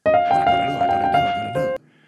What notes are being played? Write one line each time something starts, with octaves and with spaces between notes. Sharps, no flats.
D#5
F5
G5
F5
F5
G5
G5
F5
C5